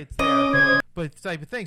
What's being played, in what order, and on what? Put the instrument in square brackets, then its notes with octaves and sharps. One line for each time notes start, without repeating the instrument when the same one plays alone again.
[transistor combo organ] C#4 D6 [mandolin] D#5
[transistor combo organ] C#3 C5 [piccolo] G#6